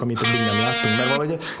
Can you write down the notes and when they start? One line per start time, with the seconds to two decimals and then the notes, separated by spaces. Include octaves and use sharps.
0.25 A#3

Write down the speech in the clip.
amit eddig nem láttunk, mert valahogy